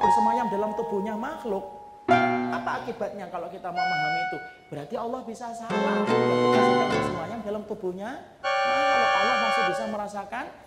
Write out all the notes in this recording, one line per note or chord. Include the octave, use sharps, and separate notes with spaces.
G#5 A#5
B2 F5 G5
F#5
F#3 G#3 A4 C5
B2 A#3 D#4 A4 F#5 C6
D3 A3 G4
D2 A2 A4 C#5
C#5 D5 G5 C#6 F6 F#6